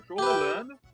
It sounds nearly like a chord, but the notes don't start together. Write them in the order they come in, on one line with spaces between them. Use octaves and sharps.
G4 B4 E5 G5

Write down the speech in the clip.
O show rolando.